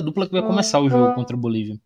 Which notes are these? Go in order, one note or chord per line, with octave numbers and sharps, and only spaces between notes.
A3
B3